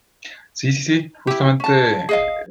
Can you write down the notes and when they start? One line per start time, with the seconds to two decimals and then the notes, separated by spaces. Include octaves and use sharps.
1.27 E4 G4
1.60 C#4 A5
2.09 G#4 D#5 F5